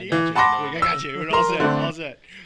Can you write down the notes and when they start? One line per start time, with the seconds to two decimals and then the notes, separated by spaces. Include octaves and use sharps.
0.12 E3
0.35 F#5 A5 B5 C6 D6 A#6
0.82 E6
1.33 A#4 A#5 C6
1.60 D3 A3 C4 D4